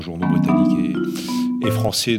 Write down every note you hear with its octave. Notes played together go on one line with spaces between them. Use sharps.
D#3 F#3 G#3 A#3 B3 C#4
F#3 G3 B3 D4 D#4 E5
E4 F4
B3
A2 C5 E6 A#6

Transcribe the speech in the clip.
journaux britanniques et, et français.